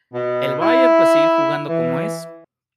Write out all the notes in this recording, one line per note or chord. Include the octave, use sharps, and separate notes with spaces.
B2
E4
E3